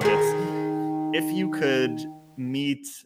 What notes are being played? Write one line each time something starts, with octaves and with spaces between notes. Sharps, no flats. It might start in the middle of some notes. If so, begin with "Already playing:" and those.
D#3 G#4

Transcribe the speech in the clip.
And it's mm-hmm. if you could meet